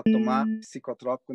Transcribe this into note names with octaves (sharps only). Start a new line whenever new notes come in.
A3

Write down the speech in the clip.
a tomar psicotrópico